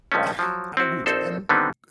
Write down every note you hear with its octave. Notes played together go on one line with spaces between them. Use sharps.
C#2 G2 F3 G#3 A3 C#4
F3 F#3
C4 E4 F#4
A#1 C4 D#4 A4 C5
D3 D#3 G3 B3 C4 D#4